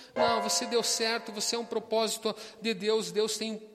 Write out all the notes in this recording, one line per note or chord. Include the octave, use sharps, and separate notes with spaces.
C5 C#5 D#5 F5 A5 B5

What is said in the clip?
Não, você deu certo, você é um propósito de Deus, Deus tem um